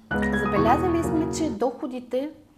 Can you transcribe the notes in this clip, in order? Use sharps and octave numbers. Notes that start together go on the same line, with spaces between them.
C#2 C#3 G#3 B3 F#6
A#6
G#6
D#6
E2 B2 G#3 C#6
D#6
C#3 F#3 A#3 C#4